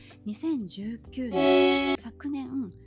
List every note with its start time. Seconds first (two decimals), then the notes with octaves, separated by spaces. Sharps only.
1.34 C#4 F#4 E5